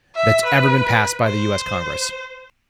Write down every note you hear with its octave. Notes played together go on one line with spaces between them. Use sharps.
E5
B4
C5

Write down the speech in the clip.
that's ever been passed by the US Congress.